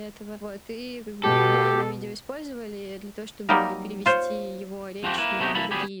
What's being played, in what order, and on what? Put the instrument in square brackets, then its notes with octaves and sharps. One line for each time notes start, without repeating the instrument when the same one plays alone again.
[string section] B2 [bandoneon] G4 [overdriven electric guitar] A4
[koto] F#3 G3 A#3 D#4 G4 A#4
F4 C5 C#5
[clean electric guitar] F2 F3 C4 F#4 G4
A#3 E4 B4
C3 A3 B3 D#4 G4
C2 E3 A#3 A4 B5
D2 G3 B3 G4 G#4 B5